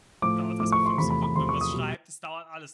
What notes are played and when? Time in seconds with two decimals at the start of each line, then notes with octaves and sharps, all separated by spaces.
0.22 A2 F3 A3 D6
0.60 A2 F3 A3 D6
0.72 C#6
0.86 C6
0.98 E2 C3 F3 A3 B5
1.10 B5
1.22 B5
1.36 E2 C3 F3 A3 C6
1.49 C#6
1.61 D#6
1.73 B2 G3